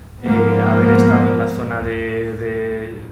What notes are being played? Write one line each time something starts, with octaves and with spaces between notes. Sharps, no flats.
G#2 F3 A#3 B3